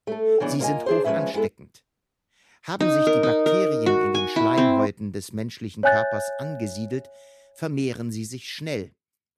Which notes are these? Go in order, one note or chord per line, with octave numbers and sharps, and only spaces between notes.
A3 A4
C#3 E3 B3 D4
A#3 F4 C#5 D#5 G#5
D4 G#4 C5
F3 G#3 C4 C#4 B4 E5
G#3 B3 E4 A4
D#4
A#4
D#4
A#4
F#4
G#5
E4
C4
C#5 E5 G#5 F#6 G6 A6